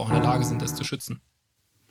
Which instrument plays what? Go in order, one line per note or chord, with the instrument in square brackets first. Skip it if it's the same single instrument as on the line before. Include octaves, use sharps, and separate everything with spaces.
[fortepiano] D#2 B2 D3